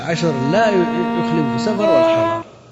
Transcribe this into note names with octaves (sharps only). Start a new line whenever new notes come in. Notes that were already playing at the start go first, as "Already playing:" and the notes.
A#3
E4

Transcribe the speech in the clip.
عشر لا يخلف سفر ولا حضر